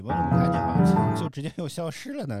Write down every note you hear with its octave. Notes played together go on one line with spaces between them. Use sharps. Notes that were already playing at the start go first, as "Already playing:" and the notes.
E2
C#3 E3
E2
D3 G3
A2 A5